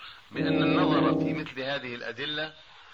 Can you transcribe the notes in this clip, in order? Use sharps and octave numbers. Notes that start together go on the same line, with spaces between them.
E2 G2 D#3 E3 C#4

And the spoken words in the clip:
بأن النظر في مثل هذه الأدلة